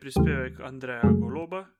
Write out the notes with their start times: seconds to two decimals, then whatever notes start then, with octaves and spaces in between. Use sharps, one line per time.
0.16 D#2 C#3 E3 G3 A3 G4
1.03 F#2 C#3 F#3 G#3 A3 G#4